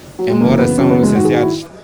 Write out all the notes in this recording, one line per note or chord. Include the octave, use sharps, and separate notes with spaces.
F#3
G#3
F#2 C#3 E3 A#3
B3
F#2 C#3 E3 C#4
B3
G#3
G#2 D#3 F#4
G#4
F#4
E4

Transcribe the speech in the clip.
embora são licenciados